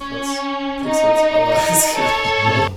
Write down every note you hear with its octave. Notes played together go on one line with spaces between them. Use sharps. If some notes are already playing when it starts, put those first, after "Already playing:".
Already playing: C#4
D#4
A4 C#5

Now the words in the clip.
Platz Pixels, aber es auch